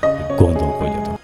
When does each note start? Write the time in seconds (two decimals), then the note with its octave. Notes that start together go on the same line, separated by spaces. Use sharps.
0.03 C#3 D#5
0.29 F#2 C#5
0.55 F#2 G#4
0.81 G#3 G#4